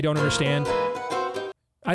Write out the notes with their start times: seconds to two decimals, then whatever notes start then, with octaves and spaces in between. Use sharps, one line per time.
0.16 A2 D#3 F3 A#3
0.46 B3
0.65 E3 G#3 A#3 D#4 B4
0.95 B4 F#5
1.10 C4 F#4 C5 F5 G5
1.34 D#4 G4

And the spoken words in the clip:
don't understand. I